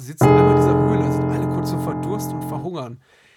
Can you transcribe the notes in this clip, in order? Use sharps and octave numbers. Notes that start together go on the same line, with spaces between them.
F1 G#4